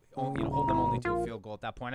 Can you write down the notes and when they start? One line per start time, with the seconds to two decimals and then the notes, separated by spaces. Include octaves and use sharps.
0.17 C#3 G5
0.36 D#1 E4
0.51 A#5
0.68 G#1 E4
0.87 B2
1.05 A#1 F4 A#4